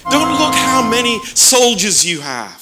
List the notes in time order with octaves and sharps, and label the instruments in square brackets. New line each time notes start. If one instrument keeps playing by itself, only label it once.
[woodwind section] F2 G#2 E3 C4 F5 C6